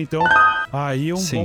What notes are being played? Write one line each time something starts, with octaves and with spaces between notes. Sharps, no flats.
A5
F#6
G6
D#6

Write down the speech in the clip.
Então, aí um Sim.